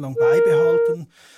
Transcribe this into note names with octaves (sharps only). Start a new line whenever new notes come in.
A#4